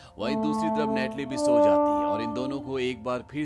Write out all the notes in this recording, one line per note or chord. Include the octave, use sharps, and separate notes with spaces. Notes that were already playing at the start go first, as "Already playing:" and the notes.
A3
D4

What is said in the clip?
वहीं दूसरी तरफ़ नेटली भी सो जाती है और इन दोनों को एक बार फिर